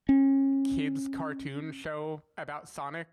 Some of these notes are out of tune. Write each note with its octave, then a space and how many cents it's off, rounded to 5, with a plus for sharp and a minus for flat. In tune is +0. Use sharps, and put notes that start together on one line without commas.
C#4 -30